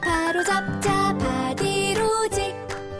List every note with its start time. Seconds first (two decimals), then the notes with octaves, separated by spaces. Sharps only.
0.03 A#6
0.14 A6
0.27 G#6
0.38 G6
0.50 G3 F#6
0.68 G2
0.87 D3
1.05 G3
1.24 G3
1.43 G3
1.61 D3
1.79 G3